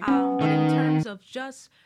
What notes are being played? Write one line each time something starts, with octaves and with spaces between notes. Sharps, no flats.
B3 C#4
D#3